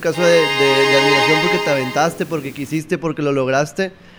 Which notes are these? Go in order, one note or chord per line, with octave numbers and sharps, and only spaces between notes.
D#4 G#4 A#5 C6